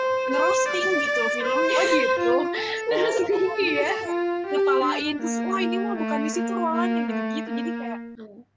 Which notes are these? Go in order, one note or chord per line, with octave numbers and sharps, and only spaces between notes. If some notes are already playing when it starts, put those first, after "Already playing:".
Already playing: C5
C5
D5
C5
F4
A4
A#4
A4
F4
G4
D4
A#3
A#3
A3
A#3
A#3
A3
A#3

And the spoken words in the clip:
ngerosting gitu filmnya. Oh gitu. oh, iya. Ngetawain terus wah ini mah bukan di situ ruangannya gitu-gitu. Jadi kayak Hmm.